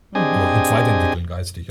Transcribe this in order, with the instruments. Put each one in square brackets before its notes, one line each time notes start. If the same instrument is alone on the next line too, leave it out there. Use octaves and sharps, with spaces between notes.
[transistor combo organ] C4 D4 G4 G#4 D#5 G#5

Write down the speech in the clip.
Mhm. Oder uns weiterentwickeln geistig.